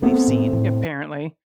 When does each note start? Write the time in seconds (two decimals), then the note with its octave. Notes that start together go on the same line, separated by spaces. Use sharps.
0.02 A3 B3 C4
0.28 A2
0.53 A2